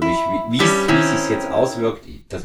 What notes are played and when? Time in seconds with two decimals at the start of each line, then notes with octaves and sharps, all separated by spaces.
0.02 E4
0.59 G2 G3 C#4
0.88 D#3 C4 C#4 E4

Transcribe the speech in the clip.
mich. Wie es wie sich jetzt auswirkt, das